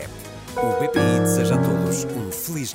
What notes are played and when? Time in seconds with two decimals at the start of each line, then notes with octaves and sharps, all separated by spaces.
0.57 A#4 B4 F#5
0.96 G#2 F3 D5 G#6
1.51 C3 C#4